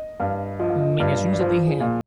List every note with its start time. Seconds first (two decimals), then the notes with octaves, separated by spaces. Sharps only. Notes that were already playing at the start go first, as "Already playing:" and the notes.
Already playing: D#5
0.20 G2 F5
0.60 F3 D#5
0.69 F5
0.80 D#5
1.00 G2 D5
1.33 D5
1.40 F3 C5
1.67 G#4
1.80 A#2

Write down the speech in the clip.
Men jeg synes, at det her